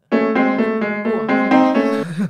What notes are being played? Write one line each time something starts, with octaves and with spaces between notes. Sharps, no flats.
A3 C#4
G#3 C4
A3
G#3
A3
G#3 C4
C4 D#4
A3 C#4